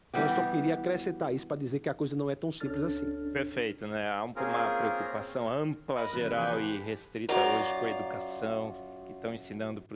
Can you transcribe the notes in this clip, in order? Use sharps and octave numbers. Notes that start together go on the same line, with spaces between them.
E3 G3 B3 G4
D2 C#4 D4 A4 F6 A6
A#3 C4 C#4 F4 G#4 A#4
A#4 D#5 B5
G2 C3 E3 B4
C3
E3 F3 G#4 G5
F3 D4 G4 A4
F#2 F4 D5 A#5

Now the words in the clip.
Então, eu só queria acrescentar isso para dizer que a coisa não é tão simples assim. Perfeito, né? Há uma preocupação ampla, geral e restrita hoje com a educação que estão ensinando para